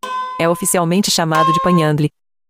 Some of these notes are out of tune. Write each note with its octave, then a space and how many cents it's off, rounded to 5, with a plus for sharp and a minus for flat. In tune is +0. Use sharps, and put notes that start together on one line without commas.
C5 -45
C5 +30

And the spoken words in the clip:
É oficialmente chamado de Panhandle.